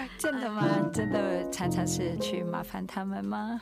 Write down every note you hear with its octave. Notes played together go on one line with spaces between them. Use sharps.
F#6
D3 D#3 F3 A#3 E4 D5
B1 A#6
C#4 F4 B4 D#5
F1 F3 D#4
G#3 C5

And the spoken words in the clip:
真的吗？真的常常是去麻烦他们吗？